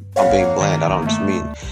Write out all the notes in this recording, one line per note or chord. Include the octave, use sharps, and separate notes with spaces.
B3 C#5 F5 F#5
A#3
D#3
A3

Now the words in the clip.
I'm being bland. I don't just mean